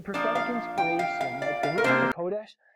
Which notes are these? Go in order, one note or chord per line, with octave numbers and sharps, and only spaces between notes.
F3 A#3 D4 D5
F5
G5
F5
F5
D5
F5
A#4
C3 A#3 D4 C5